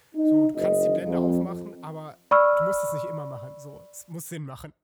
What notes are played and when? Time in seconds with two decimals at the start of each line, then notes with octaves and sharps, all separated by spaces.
0.15 D#4
0.55 F#1 D#5
1.04 F2
2.31 D5 B5 C#6 E6 F6